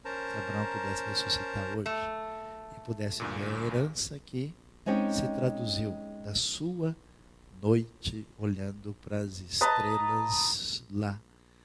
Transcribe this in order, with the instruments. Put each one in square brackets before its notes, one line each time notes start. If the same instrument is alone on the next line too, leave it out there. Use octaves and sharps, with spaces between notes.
[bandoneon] C#4 A#4 C5 A5 A#5
[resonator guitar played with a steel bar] A3
[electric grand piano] D2 G2 A#2
[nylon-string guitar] G#3 C4 C#4 D#4 G4
[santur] B4 D#5 A5 A#5